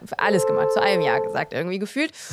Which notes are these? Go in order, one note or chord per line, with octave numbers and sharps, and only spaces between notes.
A4 C5